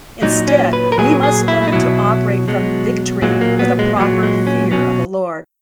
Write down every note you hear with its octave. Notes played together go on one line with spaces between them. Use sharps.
A#2 F#3 D#4
C#4
B4
A#4
A#2 F#3 G#4
G#4
E4
D#4
B2 F#3 E4
B2 F#3 G#3
A#2 F#3 G#3
A#3
B3
G#3
A#2 F#3
G#3
C#4
B2 F#3 C#4